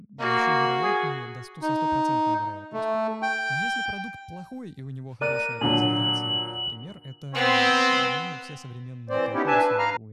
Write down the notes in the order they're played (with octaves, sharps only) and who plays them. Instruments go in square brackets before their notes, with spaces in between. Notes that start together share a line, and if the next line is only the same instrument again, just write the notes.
[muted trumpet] A#3 [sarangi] F#4
[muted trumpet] G#4
[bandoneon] D#4
A3
G5
[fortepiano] A#4 D5 F#6 [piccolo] D#7
[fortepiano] A#2 D3 F#3 [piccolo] F#7
[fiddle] B3 [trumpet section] C4
[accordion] E3 C4 C5 D5
B3 C#4 D#4 E4 G4
D4 B4 E5 G#5 A5
B4
F5 A#5 F6